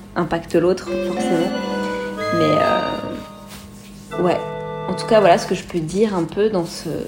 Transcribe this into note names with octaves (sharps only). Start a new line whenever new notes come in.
G3 F4 C5 C#5
A3 C4 D4 C5 F#5 F#6
G3 D#4 B4
G#2 A4 D#5 G#6 C7
D5 A#5
D#3 A4 B4 E5 A5 D6